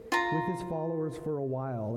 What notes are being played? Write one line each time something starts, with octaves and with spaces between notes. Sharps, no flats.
F4 A#5